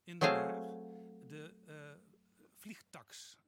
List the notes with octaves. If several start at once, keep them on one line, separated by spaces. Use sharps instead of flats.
F#3 A3 C4 G#4 F5